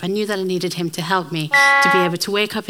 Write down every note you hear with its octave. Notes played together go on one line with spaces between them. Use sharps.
C#4 B6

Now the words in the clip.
I knew that I needed him to help me to be able to wake up